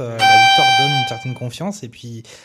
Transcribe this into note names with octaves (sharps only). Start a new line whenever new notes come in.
G5